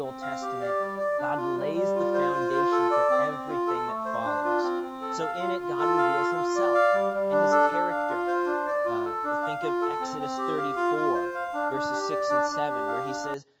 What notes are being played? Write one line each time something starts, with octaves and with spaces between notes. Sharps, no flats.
C4
F5
G4
D5
G3
D5
D4
F4
G3
G3
F4
C5
F4
F4
A4
D5
C4
C4
F4
A4
A3
C5
D4
F4
C4
C4
A4
F5
F4
F4
A4
F5
F4
F4
D5
F5
G3
G3
D4
A4
D4
F5
F4
C5
D4
D5
F4
A4
D4
F5
F4
A4
C4
C4
G4
F5
F4
F4
C5
F5
D4
D4
G4
D5
D4
D4
G4
F5
D4